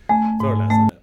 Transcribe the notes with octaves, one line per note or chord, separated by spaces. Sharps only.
A3 G#5
G#2
A3 A5